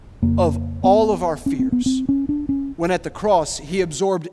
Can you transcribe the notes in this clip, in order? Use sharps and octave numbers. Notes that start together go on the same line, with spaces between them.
F2 C#3 A#3
B3
C#4
C4
B3
C4
C#4
D4
C#4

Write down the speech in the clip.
of all of our fears when at the cross he absorbed